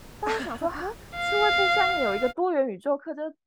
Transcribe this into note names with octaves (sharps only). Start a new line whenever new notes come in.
F5